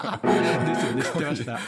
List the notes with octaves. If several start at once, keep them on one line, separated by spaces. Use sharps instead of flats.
B2 F3 G3 A3 F#4 G#4